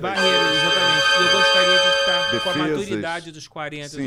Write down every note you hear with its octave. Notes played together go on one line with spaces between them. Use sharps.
A4 C#5 D#6 G6